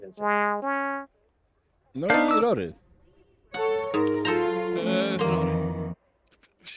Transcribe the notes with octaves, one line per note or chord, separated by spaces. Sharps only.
G#3
C#4
D4 D#4 C5 F5
D6 E6
A4 C#5 F#5
G#2 A#4
F#3 F4 A4 C5 A#5
F3 A3 C#4
F2 D#3 E3 A#3 C6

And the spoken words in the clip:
więcej tak. No i Rory. E, Rory.